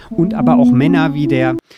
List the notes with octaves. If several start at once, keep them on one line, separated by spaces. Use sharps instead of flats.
A3
B3
C#4
E4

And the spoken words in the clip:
Und aber auch Männer wie der